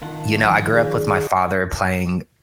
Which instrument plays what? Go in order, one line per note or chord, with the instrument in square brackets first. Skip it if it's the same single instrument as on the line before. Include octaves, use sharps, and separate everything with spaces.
[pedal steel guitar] D#3 F4 F#5 [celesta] E4 A5
[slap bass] F3
[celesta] G#4 D5 F5